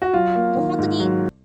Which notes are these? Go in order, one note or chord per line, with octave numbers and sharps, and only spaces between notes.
F#4
F#3 F4
A#3
D#3
G#2
F#3